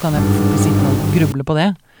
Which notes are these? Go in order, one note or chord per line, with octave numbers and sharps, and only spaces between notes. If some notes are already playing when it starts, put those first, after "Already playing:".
G#1 G2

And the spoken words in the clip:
kan jeg fort bli sittende og gruble på det.